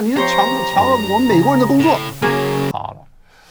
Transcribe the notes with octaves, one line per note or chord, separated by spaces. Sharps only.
F3 C4 G4 C5 C#5 A#5
F#2 D4
C#3
A2
C#3 F#3 A#3 C#4 G#4 A#4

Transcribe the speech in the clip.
你是抢抢了我们美国人的工作，好了，